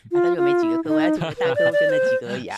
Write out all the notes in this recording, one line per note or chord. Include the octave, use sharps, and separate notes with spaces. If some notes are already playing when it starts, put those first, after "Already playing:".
F4
F4
E4
E4
D#4
B4
D5
D5
C5